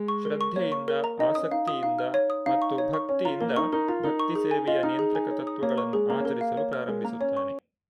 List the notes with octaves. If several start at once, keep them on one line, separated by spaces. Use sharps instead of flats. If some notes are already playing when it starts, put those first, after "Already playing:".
Already playing: G#3
C#6
A#4
C#6
A#3 C#5
C#6
A#4
A#5
D#4 D#5
C#4 D#6
D#4 F5
F4 D#6
D#4 F5
F6
C#5
D#6
D#4 F5
C#6
C#5
C#6
C#4 C#5
F4 A#5
A#3 A#4
D#4 C#6
D#4 A#4
F4 A#5
D#4 A#4
C#6
G#4
G#5
F4 D#5
D#4 F6
G#4
G#5
C#5
D#6
A#3 C#5
C#6
G#3 G#4
A#3 A#5
C#4
A#3 A#4
F5
C#5
F6
G#3 A#4
A#3 A#5
C#4 C#5
C#6